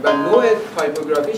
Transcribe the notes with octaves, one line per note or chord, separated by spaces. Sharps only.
G#3 D#4 G#4
G#3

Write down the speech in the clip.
و نوع تایپوگرافیش